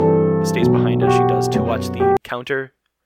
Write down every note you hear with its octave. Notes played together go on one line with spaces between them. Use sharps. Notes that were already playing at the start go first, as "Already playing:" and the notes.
Already playing: G2 E3 G3 C4 A4
B1 B2 F#3
G4
F#4
F#2 F#3 B3
G4